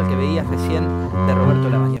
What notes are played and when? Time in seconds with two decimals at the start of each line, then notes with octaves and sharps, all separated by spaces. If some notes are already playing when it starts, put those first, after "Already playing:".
Already playing: F#2
0.45 F2
1.11 F#2
1.43 C3